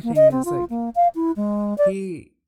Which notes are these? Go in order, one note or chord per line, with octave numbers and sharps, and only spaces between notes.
A#3
D#5
C4
F4
A#3
F5
E4
G#3
D5